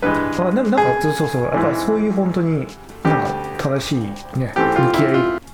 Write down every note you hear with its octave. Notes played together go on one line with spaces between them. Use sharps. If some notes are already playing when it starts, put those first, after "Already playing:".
G2 E3 G#3 B4
G#4
G#2 E3 G#3 C4 E4
D2 D3 G3 G4
G#2 E3 A3 C4 G4
F4
E4
F4